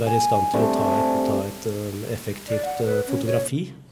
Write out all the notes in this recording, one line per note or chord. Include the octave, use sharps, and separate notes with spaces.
G#5
G3 A3 C4 D4
D5
F#5
B4
C#4
C#5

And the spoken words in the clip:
være i stand til å ta et, ta et uh, effektivt uh, fotografi.